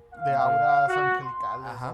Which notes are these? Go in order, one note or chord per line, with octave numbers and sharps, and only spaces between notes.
F5
F#4
C6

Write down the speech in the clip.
De auras angelicales Ajá.